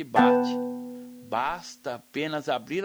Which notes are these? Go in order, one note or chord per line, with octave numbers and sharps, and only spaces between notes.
B3 B4 F#5 G5 A5